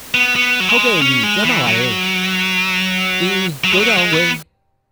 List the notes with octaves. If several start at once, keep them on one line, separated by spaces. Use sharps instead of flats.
B3
B3
F#3
G#3
C#4
G#3
E3
F#3
F#3
G#3
F#3
G#3
B3